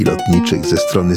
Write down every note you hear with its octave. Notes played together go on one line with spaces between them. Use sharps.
F#3
F#5
A#3
G#2
F3
D5
G#2